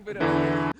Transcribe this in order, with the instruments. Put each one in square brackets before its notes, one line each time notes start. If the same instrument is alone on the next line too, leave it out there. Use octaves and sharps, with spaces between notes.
[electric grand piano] E2 D3 E3 E4